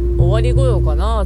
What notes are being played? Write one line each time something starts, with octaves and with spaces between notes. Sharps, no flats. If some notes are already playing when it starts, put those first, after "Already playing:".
Already playing: F4
B2
B2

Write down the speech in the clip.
終わり頃かな？